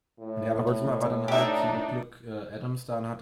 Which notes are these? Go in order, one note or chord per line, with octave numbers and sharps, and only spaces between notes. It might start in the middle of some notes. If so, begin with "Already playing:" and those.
A2
D4 D#4 G4 E5